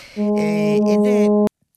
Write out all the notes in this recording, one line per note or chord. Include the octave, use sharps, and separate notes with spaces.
G#3
G#3